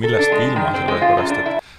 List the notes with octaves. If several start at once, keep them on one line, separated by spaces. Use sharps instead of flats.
A4
D4
G#3
D#3
C4
G#3
F4
F#2
D4
E4